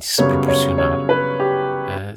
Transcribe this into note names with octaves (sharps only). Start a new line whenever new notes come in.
F#2 C#3 G3 B3 C#5
C#5
C#5
B4
G4